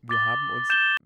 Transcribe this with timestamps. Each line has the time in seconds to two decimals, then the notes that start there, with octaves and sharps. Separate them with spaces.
0.09 D6 A6 G7
0.70 G6 E7 G7